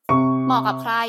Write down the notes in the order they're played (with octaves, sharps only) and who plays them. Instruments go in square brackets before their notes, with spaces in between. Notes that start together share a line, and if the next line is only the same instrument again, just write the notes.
[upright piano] C3 C#6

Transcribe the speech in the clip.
เหมาะกับใคร